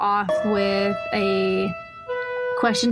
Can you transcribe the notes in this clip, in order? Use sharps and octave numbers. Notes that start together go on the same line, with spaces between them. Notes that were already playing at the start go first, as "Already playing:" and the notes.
D#5 E5
B4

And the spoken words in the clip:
off with a question